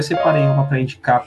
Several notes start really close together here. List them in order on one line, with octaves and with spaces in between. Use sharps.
F5 C#5 D#5 C6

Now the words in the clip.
separei uma para indicar